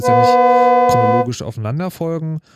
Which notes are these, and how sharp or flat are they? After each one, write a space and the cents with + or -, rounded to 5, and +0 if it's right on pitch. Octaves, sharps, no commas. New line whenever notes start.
B3 -35 B4 +35